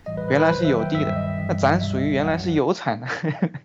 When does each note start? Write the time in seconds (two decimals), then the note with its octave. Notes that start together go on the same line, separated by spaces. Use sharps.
0.06 A2 E3 G3 D#5
0.17 B4
0.28 B4
0.40 B4
0.51 D#2 D#3 F#3 C5
0.65 E5
0.80 G5
0.94 G2 D#3 G3 E5
1.16 D#5
1.38 G2 E3 G3
1.81 C2 B2 G3 E5
2.25 F#2 F#3 F#5